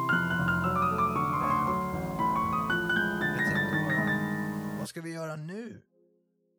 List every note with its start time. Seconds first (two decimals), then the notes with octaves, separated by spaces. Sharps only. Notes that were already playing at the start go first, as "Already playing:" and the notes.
Already playing: C3 E3 C6
0.09 F6
0.13 F2 F#6
0.30 F#6
0.39 F1
0.48 F6
0.64 F#3 E6
0.76 D6
0.82 D#6
0.90 A3
0.98 D6
1.16 D3 C#6
1.33 C6
1.41 D2 C#6
1.50 C6
1.67 F#3 C6
1.93 A1
2.19 A2 B5
2.36 C#6
2.44 A1
2.53 D#6
2.70 F3 F#6
2.89 F#6
2.96 G#3 G6
3.21 D3 A6
3.39 A#6
3.47 G2
3.55 A6
3.72 D#3 A6
3.90 A#6
3.98 G#3
4.07 A6